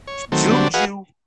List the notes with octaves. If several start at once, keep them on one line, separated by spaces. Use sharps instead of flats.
C#5
D#3 F#3 A3 C4
D3 F#3 G3 C4 D4
F#4 G#4 B4 D#5 F5 F#5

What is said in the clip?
Juju,